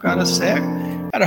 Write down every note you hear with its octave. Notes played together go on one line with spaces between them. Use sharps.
F1 F2 F3 A#3 C4
C4
D4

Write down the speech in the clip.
cara cego, era